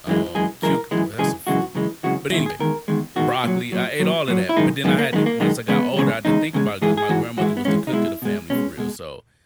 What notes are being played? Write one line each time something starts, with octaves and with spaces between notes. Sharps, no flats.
F#2 E3 G#3
F#2 E3 G#3 G#4
F#2 E3 G#3 A#4
F#2 E3 G#3
F#2 C#3 E3 G#3 G#4
F#2 C#3 E3 G#3 F#4
F#2 C#3 E3 G#3
F#2 C#3 E3 G#3 F#4
E2 D#3 G#3 E4
G#4
E2 D#3 G#3 A#4
E2 D#3 G#3
E2 D#3 G#3 F#4
A#2 F#3
A#2 F#3
A#2 F#3
A#2 F#3
E4
F#2 D#3 G#3 D#4
F#2 D#3 G#3 B3
A#3
F#2 D#3 G#3 B3
A#3
F#2 D#3 G#3
E2 C#3 G#3 B3
E2 C#3 G#3
E2 C#3 G#3 D#4
E2 C#3 G#3
G#2 E3 G#3 G#4
G#4
G#2 E3 G#3 F#4
G#2 E3 G#3 F#4
E4
B3
G#2 E3 G#3 C#4
D#4
B2 G#3 E4
B2 G#3
B2 G#3 C#4
B2 G#3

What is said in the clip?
Um, cucumber. That's a fruit. But anyway, broccoli. I ate all of that. But then I had to once I got older, I had to think about it because my grandmother was the cook of the family for real. So